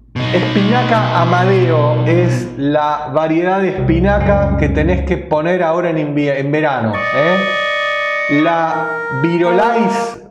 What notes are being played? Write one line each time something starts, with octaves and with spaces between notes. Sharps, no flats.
B2 D#4
C2
C#2 F#2 C#4
D5 D#5 C#6
A#4
A#3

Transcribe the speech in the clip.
espinaca amadeo es la variedad de espinaca que tenés que poner ahora en, en verano. ¿eh? La Virolais,